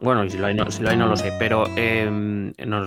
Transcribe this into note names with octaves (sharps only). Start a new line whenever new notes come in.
E4
G2 F3 A3 E4
F#2 F3 F#3
D#5
E4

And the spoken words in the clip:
Bueno, si lo hay, no, si lo hay, no lo sé, pero eh, no es